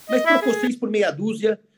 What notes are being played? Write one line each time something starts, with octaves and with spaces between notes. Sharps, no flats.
D#5
E4 E5
G#4